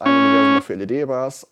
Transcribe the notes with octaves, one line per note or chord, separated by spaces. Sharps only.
C#4